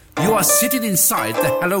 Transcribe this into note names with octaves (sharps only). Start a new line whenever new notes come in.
D3 D#3 F4
D5
E4 C#5
E3 A3 D4 C5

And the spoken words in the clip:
you are seated inside the hallowed